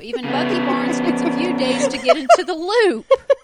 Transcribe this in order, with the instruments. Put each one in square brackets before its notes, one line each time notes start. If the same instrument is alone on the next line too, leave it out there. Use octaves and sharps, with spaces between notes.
[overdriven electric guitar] C#3 B3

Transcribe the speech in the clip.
Even Bucky Barnes needs a few days to get into the loop.